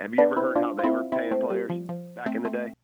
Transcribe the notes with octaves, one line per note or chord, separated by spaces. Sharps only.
B3 D4
C4 E4
D4 F4
F4
C4 E4
C4 E4
A3 C4
G3
F3
F3
A3 C4
A3 C4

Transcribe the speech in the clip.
Have you ever heard how they were paying players back in the day?